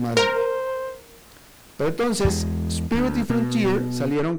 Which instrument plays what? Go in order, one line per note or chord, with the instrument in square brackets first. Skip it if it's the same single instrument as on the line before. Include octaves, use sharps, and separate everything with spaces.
[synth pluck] A#4 [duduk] C5
[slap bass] E2 G#3
D2
B2